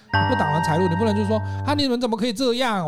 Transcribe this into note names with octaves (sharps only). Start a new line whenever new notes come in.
G2 A5 A#5 G6